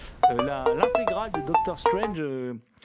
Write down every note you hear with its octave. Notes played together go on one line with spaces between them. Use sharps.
F#5
D5
A#4
B4
E5
E5
G4
A5
A#4
G#3